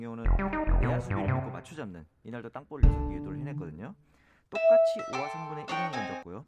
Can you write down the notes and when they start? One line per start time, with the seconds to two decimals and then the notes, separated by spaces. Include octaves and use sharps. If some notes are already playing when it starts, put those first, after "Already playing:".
0.25 F1
0.39 G3
0.53 D#4
0.67 F1
0.83 B2
1.10 G2
1.28 C3
2.83 D3
4.55 E5
4.99 E5
5.13 A4 G5 C6 D6
5.68 D4 C#5 D#5 G5
5.93 C4 D#4 G#5